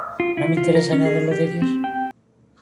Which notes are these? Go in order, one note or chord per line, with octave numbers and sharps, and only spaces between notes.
F4
E4
F4
A#4
C#4
G#4
G4
C4
G5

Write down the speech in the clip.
No me interesa nada lo de Dios.